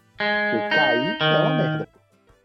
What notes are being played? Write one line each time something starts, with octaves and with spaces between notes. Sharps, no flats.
G#3
D#4
D#3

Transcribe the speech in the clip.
Porque cair é uma merda, pô.